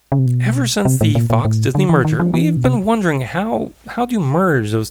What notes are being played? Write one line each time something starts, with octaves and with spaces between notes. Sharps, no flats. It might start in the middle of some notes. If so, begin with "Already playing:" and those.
C#3
C3
B2
C3
A2
A#2
A#2
A2
D3
E3
D#3
F3
E3
B2
C3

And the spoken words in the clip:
ever since the Fox Disney merger, we've been wondering how how do you merge those